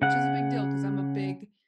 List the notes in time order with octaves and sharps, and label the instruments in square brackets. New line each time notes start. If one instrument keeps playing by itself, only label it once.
[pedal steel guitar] C#3 F#5